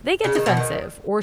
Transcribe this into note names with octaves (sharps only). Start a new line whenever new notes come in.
C#3
D#3
B2
D#3